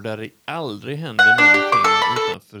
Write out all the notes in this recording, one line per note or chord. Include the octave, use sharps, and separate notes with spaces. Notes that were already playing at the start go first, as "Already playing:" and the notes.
F#5
D4
G4
D6
A4
B5
A4